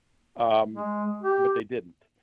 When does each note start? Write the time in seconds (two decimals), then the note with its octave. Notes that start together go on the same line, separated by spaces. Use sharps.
0.73 G#3
1.22 G4